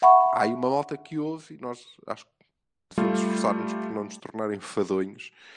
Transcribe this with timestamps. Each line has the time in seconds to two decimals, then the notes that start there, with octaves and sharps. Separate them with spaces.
0.02 E5 F#5 B5 C#6
2.98 G3 A3 F4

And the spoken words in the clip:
há aí uma malta que ouve e nós acho que devemos esforçar-nos por não nos tornar enfadonhos